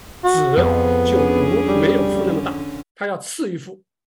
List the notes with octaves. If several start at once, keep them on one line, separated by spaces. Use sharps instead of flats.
F#4
F2 F3 B3 G#4
C#4 D4 G#4
G3
D3 C#4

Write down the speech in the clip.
子就不没有父那么大，他要次于父，